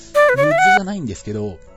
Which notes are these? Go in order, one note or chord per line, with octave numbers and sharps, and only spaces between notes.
D5
B4
C#5
D5
E5
F#5